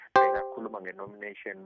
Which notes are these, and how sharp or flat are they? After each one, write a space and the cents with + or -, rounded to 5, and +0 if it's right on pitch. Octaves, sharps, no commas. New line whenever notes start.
G4 +0 C5 +0